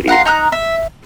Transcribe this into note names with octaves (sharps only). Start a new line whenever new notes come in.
F5 F#5 A#5 C6
D#4 A#5 E6 F#6
E5